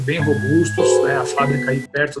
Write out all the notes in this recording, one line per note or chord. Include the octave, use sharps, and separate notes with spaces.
G#2 G#6
F#4 G#4 A4 B4 C5
B3 B6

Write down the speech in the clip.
bem robustos, né? a fábrica aí perto